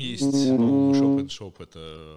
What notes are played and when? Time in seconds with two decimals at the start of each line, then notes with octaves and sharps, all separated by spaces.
0.21 C#3
0.32 C#3
0.45 C3
0.58 A#2
0.69 C#3